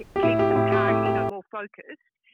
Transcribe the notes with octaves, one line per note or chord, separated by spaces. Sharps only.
G4
A2 E4
G4
G4
A2 E4
G4
A3 E4
G4